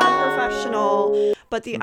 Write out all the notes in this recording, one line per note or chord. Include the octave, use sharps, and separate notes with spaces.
C#3 F#4
C#4
G#3
C#3
C#3